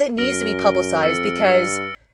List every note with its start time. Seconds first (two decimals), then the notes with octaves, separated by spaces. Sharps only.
0.18 F#2 F6 A#6 D7 G7
1.02 F2 E6 A6 C#7
1.45 G2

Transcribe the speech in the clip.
It needs to be publicized because